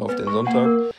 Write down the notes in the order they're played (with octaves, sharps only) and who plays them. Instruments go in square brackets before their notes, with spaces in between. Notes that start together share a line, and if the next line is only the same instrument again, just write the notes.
[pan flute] B3 [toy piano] B4
[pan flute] G#3 [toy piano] C#6
[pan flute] A#3 [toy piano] F#5
[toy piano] A#4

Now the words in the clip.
auf den Sonntag.